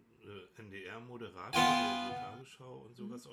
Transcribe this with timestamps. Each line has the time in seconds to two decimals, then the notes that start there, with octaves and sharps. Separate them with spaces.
1.53 B3 F4 G5 G#5